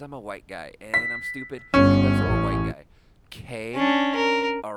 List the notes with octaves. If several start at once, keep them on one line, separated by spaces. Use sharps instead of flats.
B6
G1 C#4
A1
C#4 D4
A#4